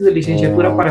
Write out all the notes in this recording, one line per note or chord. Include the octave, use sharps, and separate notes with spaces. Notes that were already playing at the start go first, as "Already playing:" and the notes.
G#2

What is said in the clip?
de licenciatura para